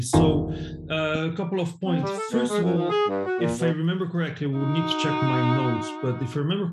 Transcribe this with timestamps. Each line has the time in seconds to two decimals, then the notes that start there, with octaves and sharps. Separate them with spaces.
0.13 G1 E2 D#3 D#4 F4 G#5
1.86 C4
2.02 G3
2.17 A4
2.31 B2
2.50 G#3
2.62 F#2
2.76 F3
2.90 G#4
3.07 G2
3.26 F#4
3.39 A#2
3.59 B2
4.58 D#4 F#4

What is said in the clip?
So, uh, a couple of points. First of all, if I remember correctly, we would need to check my notes, but if I remember